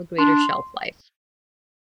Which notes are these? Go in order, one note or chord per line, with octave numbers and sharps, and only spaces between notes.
D4 C6